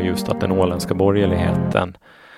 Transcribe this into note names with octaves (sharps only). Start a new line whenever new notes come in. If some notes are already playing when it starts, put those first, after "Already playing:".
Already playing: G3 A#3
F2 C#3
F2 C3 F3 G#3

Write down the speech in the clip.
just att den åländska borgerligheten